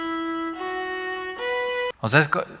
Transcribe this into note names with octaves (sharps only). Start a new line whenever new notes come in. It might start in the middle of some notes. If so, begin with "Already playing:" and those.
Already playing: E4
F#4
B4